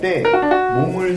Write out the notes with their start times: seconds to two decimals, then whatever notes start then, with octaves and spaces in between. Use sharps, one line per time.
0.25 A#4
0.33 F#4
0.42 D4
0.51 F#4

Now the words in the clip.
때 몸을